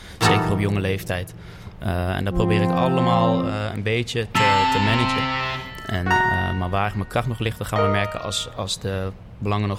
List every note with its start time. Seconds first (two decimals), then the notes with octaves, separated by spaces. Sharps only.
0.21 A#2 E3 F#3 G3 D#4 A4
2.31 F3 C4
4.35 C3 A5 E6 A6 B6
6.06 F#4 A#5
7.76 A#4 D#5